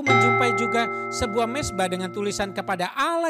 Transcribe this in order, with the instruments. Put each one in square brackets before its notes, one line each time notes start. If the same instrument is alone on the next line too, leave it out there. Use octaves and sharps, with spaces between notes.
[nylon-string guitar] A#2 G4 [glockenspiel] E6 C7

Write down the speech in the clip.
menjumpai juga sebuah mesbah dengan tulisan kepada Allah